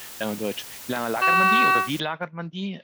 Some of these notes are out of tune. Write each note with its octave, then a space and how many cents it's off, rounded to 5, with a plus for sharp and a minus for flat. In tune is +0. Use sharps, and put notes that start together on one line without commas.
F#4 +40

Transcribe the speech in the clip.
äh, mein Deutsch. Wie lange lagert man die oder wie lagert man die?